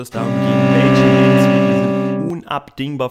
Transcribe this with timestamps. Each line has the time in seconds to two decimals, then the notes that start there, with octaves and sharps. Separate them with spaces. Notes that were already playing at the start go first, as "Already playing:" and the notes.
0.16 C3 G3 C#4